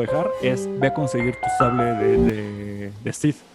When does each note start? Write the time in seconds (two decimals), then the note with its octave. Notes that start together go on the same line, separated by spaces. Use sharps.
0.08 C5
0.40 G3
0.81 F5
0.99 C5
1.20 C7
1.43 F#5
1.60 E6
1.79 F5
2.00 G4
2.15 A#1